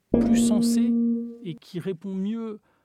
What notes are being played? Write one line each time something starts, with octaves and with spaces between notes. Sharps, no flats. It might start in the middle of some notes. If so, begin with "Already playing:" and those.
A#3